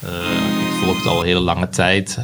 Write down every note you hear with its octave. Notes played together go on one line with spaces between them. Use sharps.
C3 F3 G#3 D#4 C6 D#6